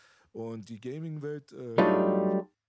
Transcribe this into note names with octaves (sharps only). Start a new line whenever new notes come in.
F#3 G3 A3 D4 D#4 F4